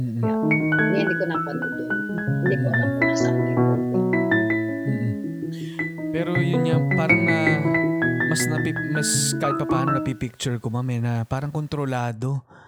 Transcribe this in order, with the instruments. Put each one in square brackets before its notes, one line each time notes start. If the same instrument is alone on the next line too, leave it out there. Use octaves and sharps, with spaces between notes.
[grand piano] A3
D#3
C#7
D#3
F#6
A3 G#6
E3
F#6
E4
E3 E6
B3
F#6
D#4
G#3 F#6
G#3
G#6
C#3
B2 A6
B2
A6
C#4
E4 B6
B2
E4
B2
B2
F#3
E4 B6
A2 A6
E4 B6
C#4
G#3
C#4
E3
E3
E3
E3 B6
D#4
E3
C#3 B6
B3
C#3
F#3 B6
A2 C#7
A2 B6
E3 B6
E4
B6
E3
B2 G#6
B2 A6
B2 B6
E3 A6
D#4 G#6
A3 F#6
C#3
E4
D#6
E4 E6
E3 C#6
D#4 E6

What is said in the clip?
Mm-mm. Kaya, hindi, hindi ko napanood yun. Hindi ko alam Mm-mm. kung nasaan na yung kopya. Mm-mm. Pero yun nga, parang na mas napi, mas kahit pa paano napipicture ko mami na parang kontrolado,